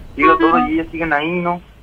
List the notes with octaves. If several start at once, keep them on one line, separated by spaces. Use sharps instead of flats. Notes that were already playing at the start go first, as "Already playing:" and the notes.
F#4
E4
B3